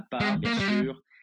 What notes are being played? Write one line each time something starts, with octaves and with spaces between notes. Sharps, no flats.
G#3
A#3
G3
G#3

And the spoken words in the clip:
part bien sûr